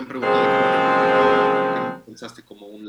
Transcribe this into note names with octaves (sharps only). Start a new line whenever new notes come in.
C#3 F3 F#3 G#3 A#3 C4